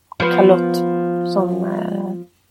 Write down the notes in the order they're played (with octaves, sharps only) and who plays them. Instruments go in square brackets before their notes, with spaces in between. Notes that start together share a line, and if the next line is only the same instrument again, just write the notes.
[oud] F3 B3